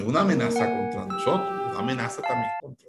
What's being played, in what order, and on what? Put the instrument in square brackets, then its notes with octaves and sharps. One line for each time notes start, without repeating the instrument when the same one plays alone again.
[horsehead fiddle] A#3
[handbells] F#5 G#5
[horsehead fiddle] G4 [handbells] E6
[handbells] F5 A5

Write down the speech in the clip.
es una amenaza contra nosotros, es una amenaza también contra